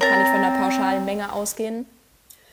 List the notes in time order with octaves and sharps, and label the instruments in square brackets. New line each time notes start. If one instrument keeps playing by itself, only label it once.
[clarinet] C4 [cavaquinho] A#4 A#5 [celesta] C#5 A6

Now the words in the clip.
Kann ich von der pauschalen Menge ausgehen?